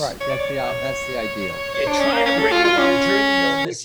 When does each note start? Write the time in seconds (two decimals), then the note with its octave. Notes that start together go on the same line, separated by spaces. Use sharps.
0.20 C#5
0.30 D5
0.40 C#5
1.74 C#5
1.87 D4
2.00 C#4
2.13 A#3
2.26 C#4
2.38 A4
2.51 F4
2.65 F4
2.78 C#4